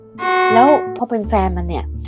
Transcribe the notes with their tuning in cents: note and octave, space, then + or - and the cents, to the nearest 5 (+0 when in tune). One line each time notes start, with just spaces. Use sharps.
F#4 +0 C6 +45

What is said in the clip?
แล้วพอเป็นแฟนมันเนี่ย